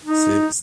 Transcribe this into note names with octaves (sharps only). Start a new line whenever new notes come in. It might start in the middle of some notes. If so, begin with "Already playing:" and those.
D#4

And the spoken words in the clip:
C'est,